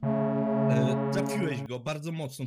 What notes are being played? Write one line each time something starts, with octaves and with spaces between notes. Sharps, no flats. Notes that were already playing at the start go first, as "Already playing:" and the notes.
C#3 A3